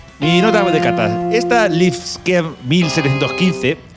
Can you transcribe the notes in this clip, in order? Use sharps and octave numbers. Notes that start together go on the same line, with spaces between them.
F3 F4
C3 G3 G#4 D6